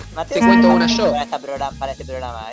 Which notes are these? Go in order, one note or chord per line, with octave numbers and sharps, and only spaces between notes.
A#3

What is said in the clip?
Mateo Te cuento una yo. Para, esta programa, para este programa.